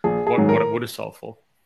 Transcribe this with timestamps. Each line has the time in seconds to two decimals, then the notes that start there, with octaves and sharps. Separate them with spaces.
0.04 A#1 G#4
0.27 G#4
0.37 G#2 D#3 F#3
0.49 A#4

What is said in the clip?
what, what it would have sold for.